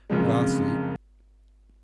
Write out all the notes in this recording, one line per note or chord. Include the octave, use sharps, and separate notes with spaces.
F#1 F2 C#3 F3 G#3